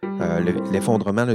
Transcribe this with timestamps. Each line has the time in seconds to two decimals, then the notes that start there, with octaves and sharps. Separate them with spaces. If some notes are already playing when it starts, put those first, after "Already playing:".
0.03 G3
0.20 G3
0.39 A2
0.56 C4
0.74 G3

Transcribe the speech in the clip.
l'effondrement